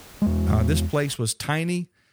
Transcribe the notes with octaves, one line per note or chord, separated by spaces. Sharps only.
E2 G#3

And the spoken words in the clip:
Uh, this place was tiny;